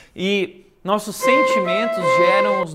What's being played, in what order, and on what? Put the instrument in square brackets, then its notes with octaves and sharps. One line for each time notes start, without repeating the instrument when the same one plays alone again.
[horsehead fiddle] C5
E5
C5